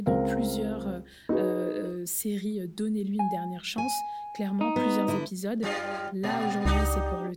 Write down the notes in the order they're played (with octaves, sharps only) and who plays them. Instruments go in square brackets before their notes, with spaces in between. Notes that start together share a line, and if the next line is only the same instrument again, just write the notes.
[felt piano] C#2 C4 A#4 F5
D#4 F#4 G#4 B4
[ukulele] G#5
[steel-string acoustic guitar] G#5
[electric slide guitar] D#4
[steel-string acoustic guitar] B3
D3 E4
[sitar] F#2 G3 F4
A#2
[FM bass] C#2 [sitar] D4 D#4 G4